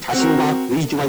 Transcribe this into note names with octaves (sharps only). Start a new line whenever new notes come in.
C4 F#4 A#4 F#5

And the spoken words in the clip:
자신과 의지와